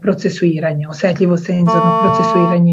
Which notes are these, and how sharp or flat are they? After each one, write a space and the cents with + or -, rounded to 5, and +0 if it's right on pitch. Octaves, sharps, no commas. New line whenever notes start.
A3 +35